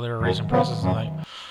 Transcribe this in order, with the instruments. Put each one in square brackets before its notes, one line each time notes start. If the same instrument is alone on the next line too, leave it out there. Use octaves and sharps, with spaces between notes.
[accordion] F#2 [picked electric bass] D#3 F#3
[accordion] C#3 F3 B3
F#2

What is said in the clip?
they were raising prices and like,